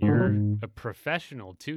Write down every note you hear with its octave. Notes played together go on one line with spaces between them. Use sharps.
G#2
D3
A#2
F#3
G#2